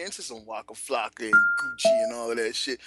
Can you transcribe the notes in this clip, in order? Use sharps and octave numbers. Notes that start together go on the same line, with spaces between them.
F6
E5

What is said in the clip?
into some Waka Flocka and Gucci and all of that shit.